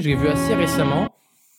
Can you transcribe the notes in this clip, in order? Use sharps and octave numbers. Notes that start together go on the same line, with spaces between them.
E2 C#4
B2
E4
G#3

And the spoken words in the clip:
Je l'ai vu assez récemment.